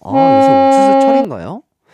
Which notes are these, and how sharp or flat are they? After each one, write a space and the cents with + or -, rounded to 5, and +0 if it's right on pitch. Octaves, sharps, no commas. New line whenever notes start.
C#4 -40